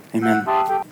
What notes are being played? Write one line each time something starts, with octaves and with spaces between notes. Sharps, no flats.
F#5 E6 F#6 G6
G4 E5 A5 C6 D#6
G4 A4 G5